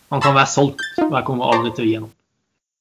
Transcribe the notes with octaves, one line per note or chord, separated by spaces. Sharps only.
A5 B5 C6 E6 G#6 A#6
G6 A6
D#4 F4
C5 C#5 A5 A#5 C6 D6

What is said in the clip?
Han kan være solgt, og jeg kommer aldri til å gi ham.